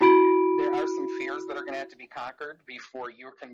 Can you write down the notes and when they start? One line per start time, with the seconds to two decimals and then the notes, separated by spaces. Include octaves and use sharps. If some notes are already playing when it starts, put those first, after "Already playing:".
0.01 E4 F#4 B5 D7